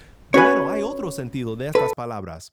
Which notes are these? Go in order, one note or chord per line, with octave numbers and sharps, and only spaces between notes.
C#4 F#4 B4 C#5 G#5
A4 B4